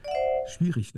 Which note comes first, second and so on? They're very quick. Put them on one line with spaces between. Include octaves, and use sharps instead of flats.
D5 F#5 E5 C5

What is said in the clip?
Schwierig.